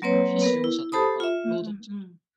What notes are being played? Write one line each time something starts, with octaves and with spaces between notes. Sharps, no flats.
F#3 A#3 C4 B4 C#5
B3 A#4 B4
E4
G4 A4 C5 A5 B5 D#6
F4 E5